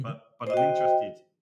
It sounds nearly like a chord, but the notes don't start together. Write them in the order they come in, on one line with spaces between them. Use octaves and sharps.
C5 D#5 F#4 G5